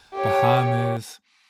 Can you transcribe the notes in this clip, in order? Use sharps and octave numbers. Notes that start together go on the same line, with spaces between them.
G4 C#5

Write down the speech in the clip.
Bahamas,